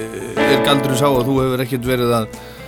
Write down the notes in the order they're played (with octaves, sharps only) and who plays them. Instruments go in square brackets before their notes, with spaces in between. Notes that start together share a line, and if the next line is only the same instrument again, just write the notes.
[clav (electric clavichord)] A3 C#4 D4 E4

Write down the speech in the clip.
er galdurinn sá að þú hefur ekkert verið að